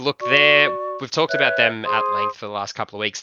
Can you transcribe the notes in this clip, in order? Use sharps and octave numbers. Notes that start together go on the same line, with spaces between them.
F#4 D5 C#6
B4 C#5 E5 F#6
G#4 C5 C6 D#6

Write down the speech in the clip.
Look, they're we've talked about them at length for the last couple of weeks.